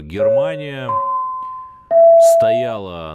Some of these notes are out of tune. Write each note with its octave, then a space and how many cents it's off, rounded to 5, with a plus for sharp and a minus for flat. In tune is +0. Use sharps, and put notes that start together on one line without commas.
C#5 -10
C6 -30
E5 +20